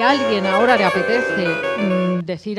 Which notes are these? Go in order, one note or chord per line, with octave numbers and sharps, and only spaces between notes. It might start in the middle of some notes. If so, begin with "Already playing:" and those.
Already playing: C#5
G#2
F3
G2 D5
C#5
G2 C5
C#5
G2 D5
C#5
G2 C5
F#2
E3
C#3 B4
F#2 C#5
E3 D5
C#5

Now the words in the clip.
a alguien ahora le apetece mm, decir